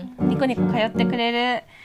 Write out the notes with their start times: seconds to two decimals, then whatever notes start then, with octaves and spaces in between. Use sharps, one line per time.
0.18 D#2 D3 F#3 A#3
0.57 D#2 D3 F#3 A#3
0.94 D3 F#3 A#3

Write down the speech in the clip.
ニコニコ通ってくれる